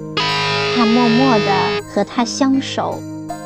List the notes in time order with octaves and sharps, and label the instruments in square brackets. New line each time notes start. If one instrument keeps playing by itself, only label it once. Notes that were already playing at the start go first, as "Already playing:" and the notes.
[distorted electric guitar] G#4 B5